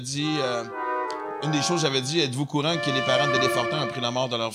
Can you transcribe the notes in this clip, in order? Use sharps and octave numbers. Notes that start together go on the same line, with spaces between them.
F4 G4
D#4 F#4 A#4 B4
D#4 G#4 A4
A3 F4 G#4 C#5 G5
F4 D5